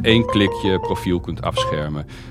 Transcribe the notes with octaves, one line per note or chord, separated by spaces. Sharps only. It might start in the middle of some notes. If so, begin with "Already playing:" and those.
Already playing: E2 B2 F#3 A#3
B4 B5
C5 C6
A#4 A#5
A4 A5
A#4 A#5
C5 C6